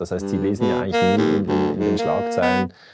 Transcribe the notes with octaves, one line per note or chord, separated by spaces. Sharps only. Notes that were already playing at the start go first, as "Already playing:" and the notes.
G2
B2
A#3
D#2
D2
G#2
A#3
B3